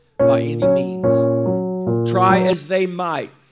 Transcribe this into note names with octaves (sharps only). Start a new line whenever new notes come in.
A#2 C#4
F#3 C#4
A#2 C#4
F#3
A#2
F#3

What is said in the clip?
by any means. Try as they might,